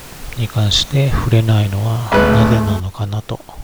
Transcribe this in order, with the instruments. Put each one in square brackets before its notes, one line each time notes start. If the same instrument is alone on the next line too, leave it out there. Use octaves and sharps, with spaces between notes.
[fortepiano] G#1 B4 [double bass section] D2 G#3 A3